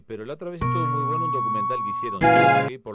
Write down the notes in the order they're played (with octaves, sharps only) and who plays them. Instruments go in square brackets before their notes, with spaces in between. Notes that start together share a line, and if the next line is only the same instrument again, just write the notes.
[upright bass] B2 [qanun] A#4 [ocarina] C#6
[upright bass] A#2 A#3 [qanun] E3 C#4 F#4 [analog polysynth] F5 G#5 C7
[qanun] C#3 F3 G#3